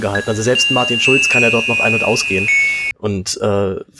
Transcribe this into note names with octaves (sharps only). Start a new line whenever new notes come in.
G#6
F7
E7
D#7
C#7